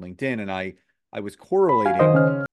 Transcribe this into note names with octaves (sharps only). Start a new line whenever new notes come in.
B5
F#4 F5 G#5
D#3 C5 D#5
C#3 C#4 F6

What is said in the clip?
LinkedIn and I I was correlating